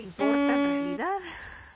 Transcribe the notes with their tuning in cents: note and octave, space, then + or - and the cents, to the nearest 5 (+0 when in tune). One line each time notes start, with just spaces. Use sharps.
C#4 +40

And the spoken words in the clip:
importa en realidad